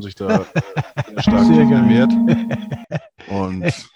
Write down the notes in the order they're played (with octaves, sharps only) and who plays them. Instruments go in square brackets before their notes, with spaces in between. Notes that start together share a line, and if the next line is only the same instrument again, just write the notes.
[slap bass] G#3 A#3